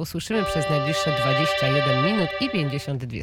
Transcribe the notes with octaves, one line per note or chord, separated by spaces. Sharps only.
G4 D5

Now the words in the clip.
usłyszymy przez najbliższe 21 minut i 52